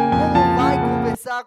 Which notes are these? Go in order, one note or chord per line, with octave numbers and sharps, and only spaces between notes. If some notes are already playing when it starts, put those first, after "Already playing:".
Already playing: C#3 A#3 G5 G#5
F2 G#5
F3 A5
C#3 F#5
A#3